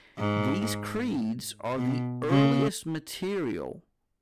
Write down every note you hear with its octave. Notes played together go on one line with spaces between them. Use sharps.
G#2
B2
C#3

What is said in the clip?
These creeds are the earliest material